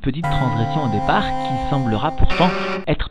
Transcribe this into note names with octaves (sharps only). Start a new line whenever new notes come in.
D3 C4 F5 B5
F#3 G3